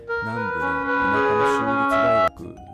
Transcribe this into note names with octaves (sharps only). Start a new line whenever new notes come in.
A#4
B4
C#4
B4
G#4
C#4
C#4
E5